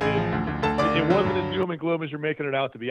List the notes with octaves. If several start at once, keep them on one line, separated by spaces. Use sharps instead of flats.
A1 G#4 G#5
F3
D2
D2
D2 A4 A5
D2 D5 D6
D3
F#3
G2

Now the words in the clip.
did, it, it wasn't as doom and gloom as you're making it out to be.